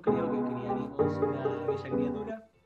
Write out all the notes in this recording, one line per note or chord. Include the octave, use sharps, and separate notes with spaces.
C#2 B2 G#3 B3 G#4
G4
G2 D#3 A#3 G#4
G#4
G#4
G#4
E2 C#3 G3 B3